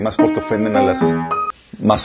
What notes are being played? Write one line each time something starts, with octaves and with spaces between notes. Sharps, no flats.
D#4
C4
E2
D#6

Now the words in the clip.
más porque ofenden a las más